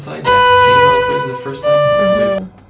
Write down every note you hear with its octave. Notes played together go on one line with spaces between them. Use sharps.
B4
D5